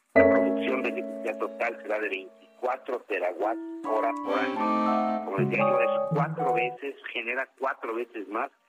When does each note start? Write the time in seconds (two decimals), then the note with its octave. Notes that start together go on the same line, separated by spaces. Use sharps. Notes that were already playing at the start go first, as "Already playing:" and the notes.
0.15 A3 C#4 A#4 C#5 E5 B6
3.40 E4
3.84 D4 B5 C#6
4.25 C4 C#4 G4
4.56 A3 C4 D#4 A5 D6
4.86 E5 F#5 E6
5.38 C#3 G#3 F#4
5.58 C#5 D5 G5 G#5 C#6 D#6
6.11 D#3 E3
6.38 B4 F#5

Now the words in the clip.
La producción de electricidad total será de 24 terawatts hora por año. Como decía yo, es cuatro veces, genera cuatro veces más